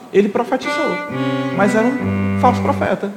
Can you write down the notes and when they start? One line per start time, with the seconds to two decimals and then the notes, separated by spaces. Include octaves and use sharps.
0.64 D4
1.10 C3 C#4
1.60 B3
1.99 G2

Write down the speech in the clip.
ele profetizou, mas era um falso profeta